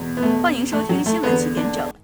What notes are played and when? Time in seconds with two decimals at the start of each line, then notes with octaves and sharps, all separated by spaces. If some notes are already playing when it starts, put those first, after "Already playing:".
Already playing: E2 B2
0.17 B3
0.23 A3
0.72 A3
0.89 F#3
1.06 A3
1.23 E2 D3 B3
1.57 D4